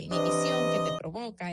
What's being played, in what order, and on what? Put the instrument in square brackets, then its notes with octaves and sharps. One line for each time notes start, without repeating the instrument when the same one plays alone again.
[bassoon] C3 [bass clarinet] E3 [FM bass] D4 [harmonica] D#5